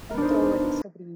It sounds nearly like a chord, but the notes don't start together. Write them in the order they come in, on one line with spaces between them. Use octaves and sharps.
A#4 B3 D4 C5 D#4